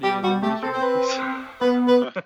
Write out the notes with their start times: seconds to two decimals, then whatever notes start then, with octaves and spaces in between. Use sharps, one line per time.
0.03 G3 G4
0.23 G3 F#4
0.42 A3 G4
0.63 C4 A4
0.74 C5
0.82 B4
1.61 B3 B4
1.88 B4